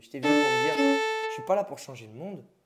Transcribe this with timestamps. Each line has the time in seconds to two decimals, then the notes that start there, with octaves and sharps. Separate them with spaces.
0.23 D4 A4
0.76 C#4 A4